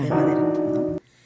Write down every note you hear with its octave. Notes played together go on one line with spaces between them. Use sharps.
E3 D4 D#4 F#4 D5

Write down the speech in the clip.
De, madera, ¿no?